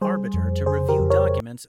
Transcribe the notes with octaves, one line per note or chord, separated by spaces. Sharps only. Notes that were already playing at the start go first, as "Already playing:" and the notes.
G3 G#4 C5
F2
C#3 G#4 C5
G4 A#4
F2
A#4 C#5